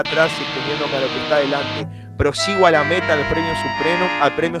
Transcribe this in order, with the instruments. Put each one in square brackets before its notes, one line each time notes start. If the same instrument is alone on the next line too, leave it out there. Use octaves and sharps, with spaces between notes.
[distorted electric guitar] D#3 D4
[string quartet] E4 G4 [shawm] E5
[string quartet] G2 E4 F4 [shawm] G4
[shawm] A#4
A#5
[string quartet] D4 F4 G#4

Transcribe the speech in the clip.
atrás y extendiéndome a lo que está delante. Prosigo a la meta, al premio supremo, al premio